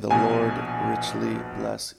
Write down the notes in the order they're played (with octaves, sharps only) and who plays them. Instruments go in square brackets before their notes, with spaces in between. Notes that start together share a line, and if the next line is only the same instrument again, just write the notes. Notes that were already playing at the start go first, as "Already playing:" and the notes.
[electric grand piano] A#1 B2 [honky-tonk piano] G#5